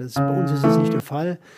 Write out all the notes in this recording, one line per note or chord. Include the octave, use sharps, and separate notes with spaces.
C#3
E3 A3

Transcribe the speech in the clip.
Das bei uns ist das nicht der Fall.